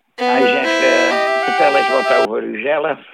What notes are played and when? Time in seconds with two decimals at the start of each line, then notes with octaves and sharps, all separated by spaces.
0.19 B3
0.41 B4
0.64 E4 C5
1.11 G4 D#5
1.27 E5
1.43 F#5
1.58 G5
1.73 G5
1.89 E5
2.04 E5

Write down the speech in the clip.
hij zegt, eh, vertel eens wat over uzelf.